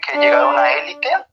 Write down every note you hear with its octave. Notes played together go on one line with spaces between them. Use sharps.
D4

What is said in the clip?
que llegar una élite